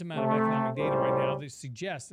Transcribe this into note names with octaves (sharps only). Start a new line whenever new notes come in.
C3 A3
C#2 A2 G3 C#4 C5